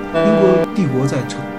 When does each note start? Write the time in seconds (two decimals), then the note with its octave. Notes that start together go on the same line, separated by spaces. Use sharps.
0.14 E3